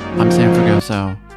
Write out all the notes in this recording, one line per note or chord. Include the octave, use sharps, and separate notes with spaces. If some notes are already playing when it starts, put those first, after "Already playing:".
Already playing: F#2 C#3 F#3 A#3 D#4
F3